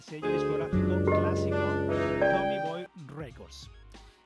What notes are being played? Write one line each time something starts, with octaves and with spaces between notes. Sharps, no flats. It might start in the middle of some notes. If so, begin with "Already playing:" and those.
D2 G#4 C5
C#2 F#2 F#3 D4
G4 D#5
D4
E3 D#4
D5 G5